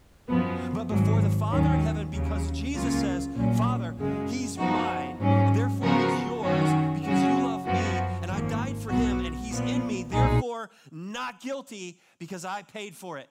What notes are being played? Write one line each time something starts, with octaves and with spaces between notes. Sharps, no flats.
F#2 F3 B3
G#1 G#2 F#3
D#2 D#3 F#3 C#4
D#2 C#3 F#3
C#2 C#3 F#3 A#3 F4
A#1 A#2 F#3 C#4
F#2 C#3 G#3
F#2 F3 B3 D#4 F#4
G#2 F#3 C#4
C#3 F3 B3 F#4 A#4
F#2 D#3 F#3 C#4 F#4
C#3 F#3 C#4 F#4
F#2 F3 B3 F#4
G#1 G#2 F3 A#3
B1 B2 F#3 B3 F#4
A#2 F3 B3
B1 A#2 G#3 D#4 G#4